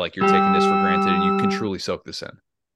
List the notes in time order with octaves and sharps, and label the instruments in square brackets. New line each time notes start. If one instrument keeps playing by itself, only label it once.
[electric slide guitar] G3 G4 [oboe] E6